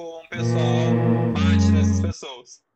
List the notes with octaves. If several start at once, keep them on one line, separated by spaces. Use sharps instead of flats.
A#2 E3
F#2 G#3